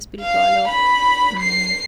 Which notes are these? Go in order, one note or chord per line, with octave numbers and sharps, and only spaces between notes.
F5
B5
C7